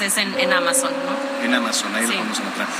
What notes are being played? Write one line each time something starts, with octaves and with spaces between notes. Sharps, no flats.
C4 C#4 D#4 B4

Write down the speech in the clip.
es en, en Amazon, ¿no? En Amazon, ahí Sí. lo podemos encontrar.